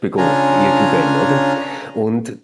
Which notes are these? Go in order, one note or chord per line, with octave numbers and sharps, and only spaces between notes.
C#3 C#4 D4 F4 G#5 A#5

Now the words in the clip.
begehen, irgendwann, oder? Und